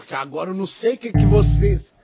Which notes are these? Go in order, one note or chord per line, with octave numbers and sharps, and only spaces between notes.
A1 D3